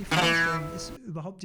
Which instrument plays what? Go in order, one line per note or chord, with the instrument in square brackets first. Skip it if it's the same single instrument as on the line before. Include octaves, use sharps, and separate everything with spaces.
[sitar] D#3
F3
E3